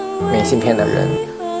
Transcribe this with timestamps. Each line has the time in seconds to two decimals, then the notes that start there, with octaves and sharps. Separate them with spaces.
0.20 F2
0.42 E4 G#4
0.60 C4 D#4 F4 G4 G#4
0.78 E2
0.91 E2 C#3 E4 G#6 B6 E7